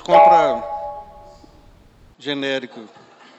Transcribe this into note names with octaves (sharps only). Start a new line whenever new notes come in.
D5 E5 G#5 C#6